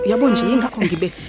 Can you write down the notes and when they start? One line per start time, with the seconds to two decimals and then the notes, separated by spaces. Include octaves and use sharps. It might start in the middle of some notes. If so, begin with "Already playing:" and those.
Already playing: B4
0.25 A#3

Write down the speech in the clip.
Yabo nje ingakho ngibe